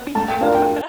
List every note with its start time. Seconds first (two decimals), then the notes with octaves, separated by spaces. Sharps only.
0.15 A3 A5
0.28 G5
0.41 D4 F4 A#4 F5
0.54 G5